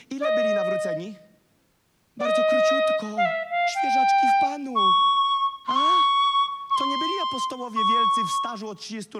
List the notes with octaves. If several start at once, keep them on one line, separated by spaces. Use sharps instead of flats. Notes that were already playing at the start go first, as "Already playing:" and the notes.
D5
D#5
D5
D#5
F5
E5
F5
G5
C#6
C6
C#6
C#6
C6
C#6